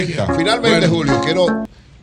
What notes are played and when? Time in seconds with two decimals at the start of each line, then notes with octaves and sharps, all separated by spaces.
0.29 C#4 F4
0.68 A3
1.08 C#4 F4
1.48 A3